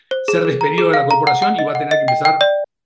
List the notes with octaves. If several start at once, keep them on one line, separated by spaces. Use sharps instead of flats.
C5
G#4
G#4
A#5
G#4
F5
A#5
F#5
F#5
D#5
F#5
D#5
G5
G5
D5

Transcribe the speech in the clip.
ser despedido de la corporación y va a tener que empezar